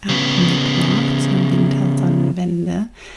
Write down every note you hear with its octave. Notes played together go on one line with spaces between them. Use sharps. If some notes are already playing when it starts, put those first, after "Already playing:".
C#3 B3